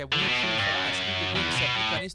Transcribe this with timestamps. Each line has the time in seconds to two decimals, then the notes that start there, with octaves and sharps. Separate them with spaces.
0.12 D3
0.20 A2
0.28 B2
0.43 A2
0.58 G2
0.74 F#2
1.36 E2
1.55 B2
1.76 A2